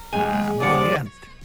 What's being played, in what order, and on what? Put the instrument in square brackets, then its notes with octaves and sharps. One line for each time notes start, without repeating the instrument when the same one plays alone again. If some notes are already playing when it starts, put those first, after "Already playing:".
[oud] G#3 [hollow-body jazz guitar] G#5
[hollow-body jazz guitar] D#2 G3 F#5 [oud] C3 F3 G#4 [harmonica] D5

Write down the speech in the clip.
Ah, muy elegante.